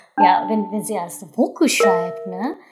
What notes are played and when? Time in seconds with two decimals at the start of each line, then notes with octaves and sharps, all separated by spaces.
0.18 D4 A5
1.80 A#4 E5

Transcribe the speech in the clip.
ja, wenn, wenn sie als Boku schreibt, ne,